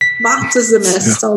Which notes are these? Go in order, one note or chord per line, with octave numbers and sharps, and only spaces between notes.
B6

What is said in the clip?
Wartesemester, ja.